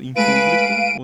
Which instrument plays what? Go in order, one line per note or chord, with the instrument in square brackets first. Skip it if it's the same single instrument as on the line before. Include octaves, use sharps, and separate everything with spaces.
[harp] G#3 A3 E4 [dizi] B4 [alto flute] F5 [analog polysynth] D7 D#7